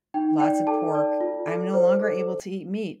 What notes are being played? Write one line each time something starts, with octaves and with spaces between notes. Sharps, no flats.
D#4 G5
D5 G5
A4 A5
D5
F4
A4
C5
A4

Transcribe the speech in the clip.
lots of pork I'm no longer able to eat meat.